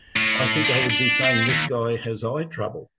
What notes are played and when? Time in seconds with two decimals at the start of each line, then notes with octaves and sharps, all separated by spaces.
0.17 A2
0.65 F3 D4
0.90 D4
1.23 C4
1.49 D#2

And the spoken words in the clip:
I think I would be saying this guy has eye trouble.